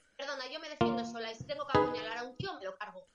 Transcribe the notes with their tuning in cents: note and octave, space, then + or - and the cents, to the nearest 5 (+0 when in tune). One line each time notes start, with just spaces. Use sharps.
A#3 -10 F4 +0
D#4 +0 G#4 +0 B4 +0